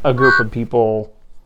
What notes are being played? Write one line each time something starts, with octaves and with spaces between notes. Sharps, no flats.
C#6 F#6 G6